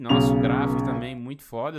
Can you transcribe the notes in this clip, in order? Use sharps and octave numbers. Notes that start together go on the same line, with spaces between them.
B1 C#3 F7